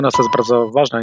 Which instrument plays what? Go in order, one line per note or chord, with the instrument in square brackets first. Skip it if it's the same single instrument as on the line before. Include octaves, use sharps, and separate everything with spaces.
[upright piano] B5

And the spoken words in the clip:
nas to jest bardzo ważna